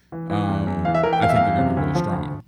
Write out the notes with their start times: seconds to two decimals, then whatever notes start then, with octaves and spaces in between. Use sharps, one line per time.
0.12 E3
0.30 E3
0.49 E2
0.67 E2
0.85 E3 F5
0.94 E5
1.03 E3 A#4
1.13 G5
1.21 E2 F5
1.29 E5
1.36 E2 F5
1.58 C3
1.77 D2
1.95 F3
2.12 D2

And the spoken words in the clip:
Um, I think they're going to be really strong.